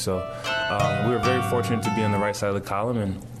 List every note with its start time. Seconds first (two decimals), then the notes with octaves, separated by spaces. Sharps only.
0.11 D5 E5
0.44 A4 C5 D5 E5 F#6
0.79 C3 D#3 G3 B4 D#5 F5 F#5
1.23 G#2 C#3 F#3 F#4 G4 D6
1.85 A4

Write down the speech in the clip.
So uh, we were very fortunate to be on the right side of the column, and